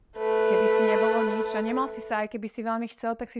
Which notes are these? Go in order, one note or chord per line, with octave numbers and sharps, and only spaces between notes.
A3 B4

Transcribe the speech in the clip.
kedy si nebolo nič a nemal si sa, aj keby si veľmi chcel, tak si